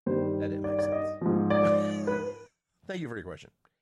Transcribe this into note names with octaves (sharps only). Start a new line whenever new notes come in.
G2 D#3 G3 C5
D5
D5
D#5
G#2 F3
D5
B4